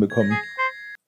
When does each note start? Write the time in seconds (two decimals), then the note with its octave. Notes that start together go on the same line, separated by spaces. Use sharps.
0.10 G#6
0.21 A#6
0.31 G#4 C7
0.59 C5